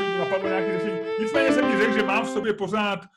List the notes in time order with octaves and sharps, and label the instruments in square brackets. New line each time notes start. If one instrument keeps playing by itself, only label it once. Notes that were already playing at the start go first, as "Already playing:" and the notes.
Already playing: [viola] G4
[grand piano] E4 [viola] A4
[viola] A4
[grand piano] E4
D4
[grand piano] C4 [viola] G4